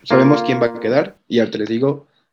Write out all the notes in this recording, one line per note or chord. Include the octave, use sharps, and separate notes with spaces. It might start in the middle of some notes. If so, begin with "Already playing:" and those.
A#3 F4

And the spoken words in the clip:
Sabemos quién va a quedar y ahora les digo